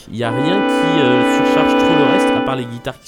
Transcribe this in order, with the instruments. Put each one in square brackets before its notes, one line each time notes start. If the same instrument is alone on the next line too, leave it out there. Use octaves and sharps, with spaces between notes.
[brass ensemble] B3 C#4 D#4 G4 A4 B4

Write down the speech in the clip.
Il n'y a rien qui euh, surcharge trop le reste, à part les guitares qui